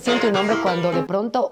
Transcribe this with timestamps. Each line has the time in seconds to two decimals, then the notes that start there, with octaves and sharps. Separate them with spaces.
0.06 A2 F3 G#3
0.34 D3 A#3 G4
0.50 A2 E4 C6
0.66 G3 A#4 B4
0.92 G#3 C4 C#5